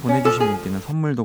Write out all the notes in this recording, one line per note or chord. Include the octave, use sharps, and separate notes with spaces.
C#4
F3 A4
F3 G#4